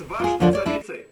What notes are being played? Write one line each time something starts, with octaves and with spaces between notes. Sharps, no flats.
F4 G#4
D#2 D3 F3 A#3 D4
C#5 D5
D4 E4